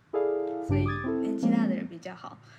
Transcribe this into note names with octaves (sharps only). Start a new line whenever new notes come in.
E4 G#4 A4 D5 F5
A1 G2 C#3 D4 G4 D7
D6 D#6 G#6 A6
C4 E4 A4
F3 G#3 A#3 C4 C#4